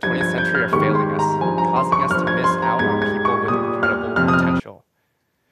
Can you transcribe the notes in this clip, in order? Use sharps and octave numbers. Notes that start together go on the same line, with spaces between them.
G2 F3 G#6
G#6
G6
F6
G#2 D#3 G3 C#6
C6
A#5
G2 F3 G#5
A#5
C6
C#6
G2 F3 F6
G#6
C6
A#5
G#2 G3 G#6
G#6
C#6
A#2 G3 D#6
F6
F2 C3 F3 F6
D#6
F6